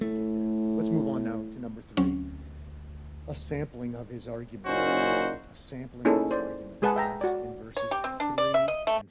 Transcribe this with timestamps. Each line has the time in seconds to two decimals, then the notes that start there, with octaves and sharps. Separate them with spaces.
0.01 A2 A3
1.97 D2 F#3 C4 C#4
4.66 F#1 A#2 C#4 D#4 F#4 C5
6.05 A#3 C#4 D#4 E4 G#4 A4
6.31 C5 D5
6.82 G#3 G#4 B4 F#5 A5
6.96 E5 G5 A#5
7.21 F#4 D5
7.77 C#5
7.91 G4
8.04 C4
8.20 D4
8.38 D5
8.54 E5
8.68 D#5
8.87 A3